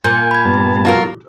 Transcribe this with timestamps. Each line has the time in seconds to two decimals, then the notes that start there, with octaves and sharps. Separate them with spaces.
0.04 A#2 G#5 G6
0.31 B5 G#6
0.45 G2 B3 A5
0.85 F#3 F4 A#4